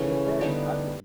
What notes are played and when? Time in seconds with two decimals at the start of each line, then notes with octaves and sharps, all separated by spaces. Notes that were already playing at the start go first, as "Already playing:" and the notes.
Already playing: C#3 E3 A3 C#4
0.41 D3 G3 B3 D#4 G4